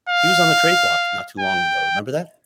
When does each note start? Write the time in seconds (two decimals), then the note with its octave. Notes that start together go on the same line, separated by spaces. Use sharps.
0.09 F5
1.40 G5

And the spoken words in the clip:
He was on the trade block not too long ago. Remember that?